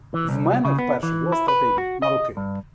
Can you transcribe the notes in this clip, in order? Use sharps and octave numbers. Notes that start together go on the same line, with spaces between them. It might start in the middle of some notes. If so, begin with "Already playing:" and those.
E3
C2
C#3
B3
E3
E4
B4
F#4
D#5
G2